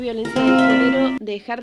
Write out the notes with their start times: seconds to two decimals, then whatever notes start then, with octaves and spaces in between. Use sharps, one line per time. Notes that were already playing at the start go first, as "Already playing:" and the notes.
0.25 A#4
0.36 C4
0.47 F4
0.58 E5
0.70 D5